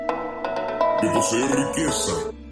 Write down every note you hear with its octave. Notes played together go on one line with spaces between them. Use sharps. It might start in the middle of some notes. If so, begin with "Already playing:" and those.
Already playing: E5
E3
F#3 E5
F#3
A3 E5
E4 D#5
E4
C#4 B4
C#4 C#5
B3 B4
A3 G#4
A4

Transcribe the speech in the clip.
De poseer riqueza,